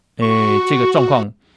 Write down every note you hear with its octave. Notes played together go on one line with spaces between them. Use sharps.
F#4 C#6